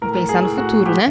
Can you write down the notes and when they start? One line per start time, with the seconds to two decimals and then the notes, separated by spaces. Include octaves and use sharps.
0.02 A2 A#4
0.29 G#4
0.44 A2
0.58 F#4
0.86 G#3 G4